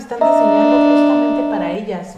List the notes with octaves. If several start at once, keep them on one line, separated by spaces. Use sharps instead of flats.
D4 D#5 E5 A#5